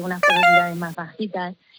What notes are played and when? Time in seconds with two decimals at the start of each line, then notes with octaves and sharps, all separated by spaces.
0.23 D5
0.30 G#5
0.36 A5
0.43 F5